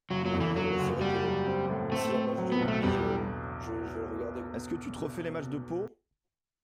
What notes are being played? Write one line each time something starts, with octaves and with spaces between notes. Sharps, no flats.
F#1 F#3
F#3
E2
E3
D3 F#3
F#1
G3 F#4
F#3
C4
A2
A3 C4
A2
F#3
B3
B1
A3
E2 G3
D3